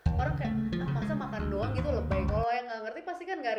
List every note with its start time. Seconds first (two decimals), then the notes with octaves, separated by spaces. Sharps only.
0.06 D#2
0.19 C#3
0.44 A3
0.72 F3
0.88 C#3
1.02 G#3
1.39 D2
1.62 G#2
1.78 D#2
2.11 C#2
2.28 G1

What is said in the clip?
orang kayak ah masa makan doang gitu lebay kalau yang nggak ngerti pasti kan nggak